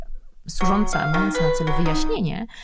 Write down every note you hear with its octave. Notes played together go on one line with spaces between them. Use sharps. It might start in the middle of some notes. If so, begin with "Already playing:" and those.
F#3
F5
D#3
B4
F#3
D#4